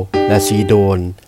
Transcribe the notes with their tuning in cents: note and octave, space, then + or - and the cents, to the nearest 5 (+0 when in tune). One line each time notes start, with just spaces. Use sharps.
D4 +40 G4 +0